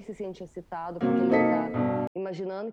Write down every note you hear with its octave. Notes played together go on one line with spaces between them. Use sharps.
C3 F#3 A#3
A#3 C4 D#4 A4 B6
G2 B2